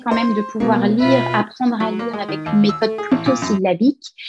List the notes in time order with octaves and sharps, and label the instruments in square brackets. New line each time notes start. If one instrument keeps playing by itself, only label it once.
[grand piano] C5
B2 A#3
[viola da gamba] B2 F4 B4 [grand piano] E5
[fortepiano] F#3
A#3
G#3
D#3
D#2
E6
A3
G#4
A1
A#2
F#2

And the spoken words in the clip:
quand même de pouvoir lire, apprendre à lire avec une méthode plutôt syllabique.